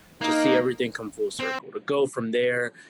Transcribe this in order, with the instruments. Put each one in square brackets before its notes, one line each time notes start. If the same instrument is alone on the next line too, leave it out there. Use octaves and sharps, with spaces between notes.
[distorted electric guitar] A#3 [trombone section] D#4
[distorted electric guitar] C4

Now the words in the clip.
to see everything come full circle, to go from there